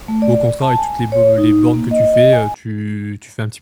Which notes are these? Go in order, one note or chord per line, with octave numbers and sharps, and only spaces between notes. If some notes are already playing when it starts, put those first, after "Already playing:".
A3
D5
A5
G#5
C#5
D#4
A#3
D#5
D#5
G#5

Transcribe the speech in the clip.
au contraire, avec toutes les, les bornes que tu fais, tu, tu, fais un petit